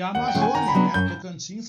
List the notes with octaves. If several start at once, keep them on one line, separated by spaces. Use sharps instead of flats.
D#2 F#5
G5
C#3 F3 A3 C#4
G#5
D#3 A#5
B5
F#3 B3 D4
F#2 G6